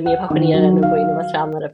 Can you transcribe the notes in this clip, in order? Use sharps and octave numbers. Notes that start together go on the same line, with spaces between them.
F#5
D#3
F#3
F5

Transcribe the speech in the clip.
mer passionerad än att gå in och vara tränare